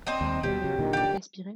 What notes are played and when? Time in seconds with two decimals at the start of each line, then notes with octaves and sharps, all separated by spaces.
0.07 C4 D4 D#5
0.21 D#2
0.43 B2 F3 G3 G4
0.61 C#3 F#3
0.79 A#2 D3 D#3
0.93 G4 D5